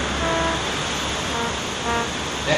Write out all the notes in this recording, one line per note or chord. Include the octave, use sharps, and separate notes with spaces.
E4
A#3
A#3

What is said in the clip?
É